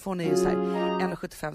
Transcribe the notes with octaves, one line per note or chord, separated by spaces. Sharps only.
F#3 C#4 F4 F#4 G#4 F5
G4 D#5 A#5